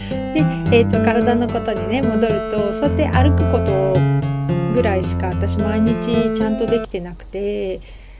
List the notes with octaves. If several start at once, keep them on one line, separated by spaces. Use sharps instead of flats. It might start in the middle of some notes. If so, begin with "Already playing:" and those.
Already playing: G2
C4
E3
G2
A3
G2
A3
G2
A3
A3
A3
F2
F2
A3
C#3
C#3
C#3
F3
F2
F2
F2
A3
F3
A3
C4
A3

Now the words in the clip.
で、えーと、体のことにね戻るとそうやって歩くことぐらいしか私毎日ちゃんとできてなくて